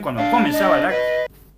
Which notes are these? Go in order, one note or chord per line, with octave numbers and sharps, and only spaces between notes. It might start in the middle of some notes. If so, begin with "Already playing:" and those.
D4 F5
D#5
B4 D#5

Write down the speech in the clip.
cuando comenzaba la